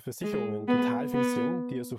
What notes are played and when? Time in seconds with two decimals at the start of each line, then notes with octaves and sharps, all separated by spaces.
0.23 G#3
0.68 B3
1.13 B3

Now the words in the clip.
Versicherungen total viel Sinn, die ja so